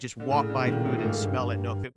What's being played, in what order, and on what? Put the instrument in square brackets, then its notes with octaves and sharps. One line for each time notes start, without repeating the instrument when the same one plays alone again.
[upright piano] D3
[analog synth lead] A2 [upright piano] C#3
[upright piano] D3
[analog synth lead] B2
[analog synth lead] A#2 [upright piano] D#3
[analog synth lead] A2 [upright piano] F3
[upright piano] A3
[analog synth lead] G#2 [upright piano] A#3
[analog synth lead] G2
G2